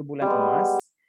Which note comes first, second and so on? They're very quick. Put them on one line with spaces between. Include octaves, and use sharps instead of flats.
G3 G#3 B3